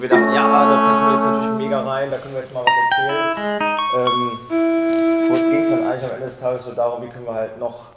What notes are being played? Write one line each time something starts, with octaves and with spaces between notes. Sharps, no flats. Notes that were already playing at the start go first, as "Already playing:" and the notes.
A3 C#4 F4 E5
A#5
G5
E4
G#3
D#4
C#6
C#6
E4